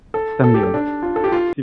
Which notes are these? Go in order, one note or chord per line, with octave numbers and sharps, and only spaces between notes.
A4
A4
G4
A4
D4
F4
A4
G4
F4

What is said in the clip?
también. Si